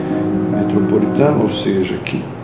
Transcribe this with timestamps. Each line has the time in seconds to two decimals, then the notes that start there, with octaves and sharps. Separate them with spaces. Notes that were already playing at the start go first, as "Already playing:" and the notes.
Already playing: D#3 F#3 C4
0.10 G#2
0.31 F#3
0.52 G#2
0.73 F#3
0.94 C4
1.15 G#2
1.35 C4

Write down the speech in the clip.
metropolitana, ou seja, que